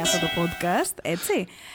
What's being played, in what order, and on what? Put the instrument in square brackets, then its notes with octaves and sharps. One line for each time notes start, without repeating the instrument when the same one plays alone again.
[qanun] E5 F#5 G5 B5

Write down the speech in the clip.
αυτό το podcast, έτσι,